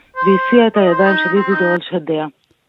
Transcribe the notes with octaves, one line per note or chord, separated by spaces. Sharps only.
C5
D#5
C5
D#4
C4
D#4